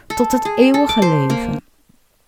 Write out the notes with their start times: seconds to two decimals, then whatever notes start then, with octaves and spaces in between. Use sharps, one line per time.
0.10 A4
0.45 G#4
0.74 A4
0.89 D6
1.02 C5
1.30 A#3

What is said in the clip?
tot het eeuwige leven.